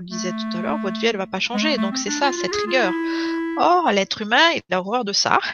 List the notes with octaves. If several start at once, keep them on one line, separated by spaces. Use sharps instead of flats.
A3
G#3
A3
A3
C4
D4
F4
F4
F4
G#4
F4
E4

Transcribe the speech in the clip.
le disais tout à l'heure, votre vie elle va pas changer. Donc c'est ça, cette rigueur. Or, l'être humain, il a horreur de ça,